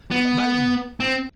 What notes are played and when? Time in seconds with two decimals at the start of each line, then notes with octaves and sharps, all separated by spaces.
0.11 B3
1.00 C4